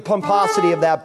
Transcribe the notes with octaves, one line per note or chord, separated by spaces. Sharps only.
D4
G#4
A4
G#4